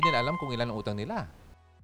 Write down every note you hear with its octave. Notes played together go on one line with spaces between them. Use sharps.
C6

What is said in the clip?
nila alam kung ilan ang utang nila.